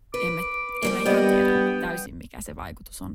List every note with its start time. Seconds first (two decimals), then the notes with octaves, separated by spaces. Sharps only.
0.14 B4 D6
0.82 F3 F#3 A#3
1.06 G2 G3 B3 D#5 G5